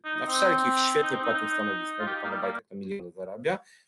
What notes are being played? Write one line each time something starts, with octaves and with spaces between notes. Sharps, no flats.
D#4
D#4
C4
D#4
C4
D#4
D#4
F4
G4
D#4
A#3
G3
A#3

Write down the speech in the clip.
na wszelkich świetnie płatnych stanowiskach, bo pan Obajtek to miliony zarabia,